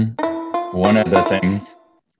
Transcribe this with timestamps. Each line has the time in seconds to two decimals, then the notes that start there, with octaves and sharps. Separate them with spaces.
0.19 D#4
0.23 E4
0.54 F4
0.85 F#4
1.16 F4
1.26 E4